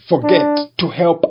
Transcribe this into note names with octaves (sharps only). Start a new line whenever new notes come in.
D4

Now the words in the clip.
forget to help